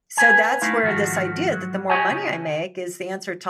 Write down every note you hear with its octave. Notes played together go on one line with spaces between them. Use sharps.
B4 G#5
A3 D#4 E4 F5
G#2 D#3 F3 A3 F#4
F#3
F#4 G4 C#5 D#5 G#5
C#3